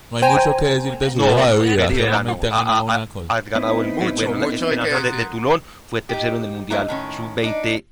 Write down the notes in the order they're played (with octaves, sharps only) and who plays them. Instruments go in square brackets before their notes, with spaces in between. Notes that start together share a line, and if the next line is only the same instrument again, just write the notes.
[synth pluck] C5 G5 G#5 A#5
[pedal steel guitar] B3 C4 D#4 E4 B4
F#5 A#5 C6 D#6 F#6
[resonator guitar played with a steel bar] D#4 G4
F#3 A3 A#3 E4 D#5
A2 D#3 C#4
D4 D#4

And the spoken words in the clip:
no hay mucho que decir de su No, hoja de vida. Ha ganado ha- ha- el, Mucho, bueno, Esperanzas de, de. Tulón, fue tercero en el Mundial Sub-20